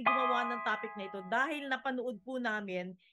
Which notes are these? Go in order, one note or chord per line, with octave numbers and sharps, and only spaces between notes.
E5 G#5 C6 D6 D#6